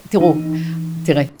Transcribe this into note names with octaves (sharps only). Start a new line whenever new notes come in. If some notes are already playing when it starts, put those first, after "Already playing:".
E3 D#4